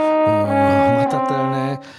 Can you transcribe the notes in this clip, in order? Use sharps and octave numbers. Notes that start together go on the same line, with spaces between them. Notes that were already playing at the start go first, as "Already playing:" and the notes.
Already playing: D#4
C#4
C4